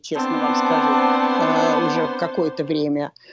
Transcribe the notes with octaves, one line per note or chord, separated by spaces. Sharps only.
B3 C4 D4 C5 A5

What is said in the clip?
честно вам скажу uh, уже какое-то время.